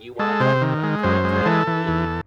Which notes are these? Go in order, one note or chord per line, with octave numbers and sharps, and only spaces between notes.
G#3 A4
C3 C5
D#3
G#3
F#2 C5
G#3
E3 A4
E3
E2